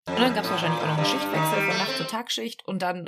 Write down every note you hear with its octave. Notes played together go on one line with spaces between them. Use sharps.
F2
F2
A2
A#2
A2
G2
G2
D#3
G3
A3
C4